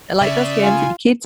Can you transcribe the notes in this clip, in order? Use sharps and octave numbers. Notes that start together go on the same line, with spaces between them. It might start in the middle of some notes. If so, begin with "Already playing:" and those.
C#3 D5 E5
F4 G#5